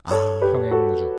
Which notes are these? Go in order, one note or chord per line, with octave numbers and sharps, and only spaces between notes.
A4 C#5
G4 B4
F#4 A4